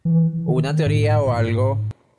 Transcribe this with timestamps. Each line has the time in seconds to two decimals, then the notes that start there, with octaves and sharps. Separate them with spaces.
0.05 E3
0.48 D#3
0.86 G#2
0.93 A2
1.27 A2
1.36 G#2